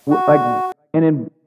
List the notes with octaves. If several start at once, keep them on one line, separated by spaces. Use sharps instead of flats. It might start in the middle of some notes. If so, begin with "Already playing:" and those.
F#4